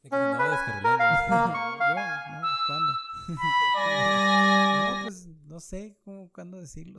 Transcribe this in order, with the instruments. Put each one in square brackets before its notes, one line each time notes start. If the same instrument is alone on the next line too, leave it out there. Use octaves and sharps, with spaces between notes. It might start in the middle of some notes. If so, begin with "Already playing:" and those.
[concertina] C#4
B4
G#5
A#4
F5
A#3
C#6
F5
G#5
[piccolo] E6
[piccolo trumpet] B5
[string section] G3 G#5 A#6 [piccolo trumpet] D5